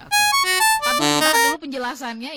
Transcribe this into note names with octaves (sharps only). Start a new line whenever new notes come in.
G#5
C#6
F#4
A5
D5
D3
D#4
A#4